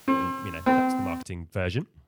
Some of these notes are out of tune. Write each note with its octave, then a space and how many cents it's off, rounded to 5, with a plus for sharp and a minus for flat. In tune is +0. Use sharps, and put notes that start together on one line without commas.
C4 +35
C4 -25